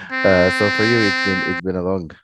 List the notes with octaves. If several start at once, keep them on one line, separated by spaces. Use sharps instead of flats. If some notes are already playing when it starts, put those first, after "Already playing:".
C4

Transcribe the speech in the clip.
Uh, so for you, it's been it's been a long.